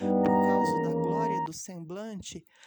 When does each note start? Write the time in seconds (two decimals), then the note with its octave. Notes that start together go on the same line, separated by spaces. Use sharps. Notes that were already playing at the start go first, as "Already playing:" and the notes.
Already playing: G2 G3 B3 D#4
0.23 A#5
0.59 E2 D#3 A#3 C#4
0.96 A#5